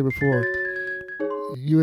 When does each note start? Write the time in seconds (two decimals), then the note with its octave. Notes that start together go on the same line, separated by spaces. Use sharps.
0.10 C7
0.21 A6
0.32 F#4 C#5 G#6
0.43 A6
0.54 A6
0.65 G#6
0.76 G#6
0.87 G#6
1.08 G#6
1.20 D#4 G#4 C#5
1.30 C6